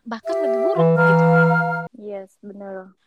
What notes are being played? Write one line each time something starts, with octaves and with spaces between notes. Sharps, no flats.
G4 E5
E3
E3 F5 A#5 F6